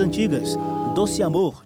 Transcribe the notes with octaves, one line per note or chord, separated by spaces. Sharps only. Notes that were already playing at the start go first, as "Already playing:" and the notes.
Already playing: G2 E3
G#4